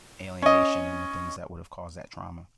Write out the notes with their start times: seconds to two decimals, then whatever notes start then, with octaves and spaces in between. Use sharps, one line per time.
0.42 C#4 D#5